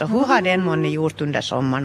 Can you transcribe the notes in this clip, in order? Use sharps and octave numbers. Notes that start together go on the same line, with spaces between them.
A3
C4
F4
F#4